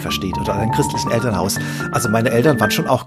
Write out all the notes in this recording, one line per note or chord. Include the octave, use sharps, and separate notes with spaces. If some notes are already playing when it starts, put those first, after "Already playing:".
Already playing: D3 F3
D2 D6
C#2 A#5
A5
C#2 G5
A5
D3 A#5
A#5
G3 D6
F6
A#3
D3 A6
F3 F6
E6
F3 F6
A3
A6
A3
G6